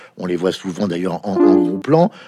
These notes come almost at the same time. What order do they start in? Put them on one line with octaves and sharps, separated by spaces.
F4 D4 G#4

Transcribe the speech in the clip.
on les voit souvent d'ailleurs en, en gros plan,